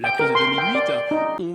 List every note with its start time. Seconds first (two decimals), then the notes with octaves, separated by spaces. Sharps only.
0.04 G5
0.19 A#4
0.35 C6
0.58 G5
0.75 D5
1.11 D#4